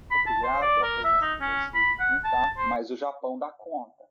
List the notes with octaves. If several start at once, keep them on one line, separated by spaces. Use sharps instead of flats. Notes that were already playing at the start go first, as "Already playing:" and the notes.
B5
A5
C5
D5
A#4
E5
D#4
C#4
B5
F#5
A5
C5